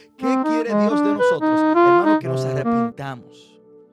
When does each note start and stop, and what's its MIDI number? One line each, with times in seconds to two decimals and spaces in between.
0.21 0.44 60
0.44 0.59 63
0.69 0.86 56
0.90 1.14 62
1.19 1.32 71
1.41 1.70 63
1.75 1.99 65
2.05 2.16 63
2.22 2.60 48
2.64 2.85 58